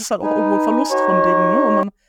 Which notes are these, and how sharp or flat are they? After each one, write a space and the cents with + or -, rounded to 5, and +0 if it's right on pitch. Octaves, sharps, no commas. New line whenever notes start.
D#4 -5 B4 -10 G#5 +0
D#4 +0 F#4 +35 C#5 -30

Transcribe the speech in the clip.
es halt auch irgendwo ein Verlust von Dingen. Ne? Und man,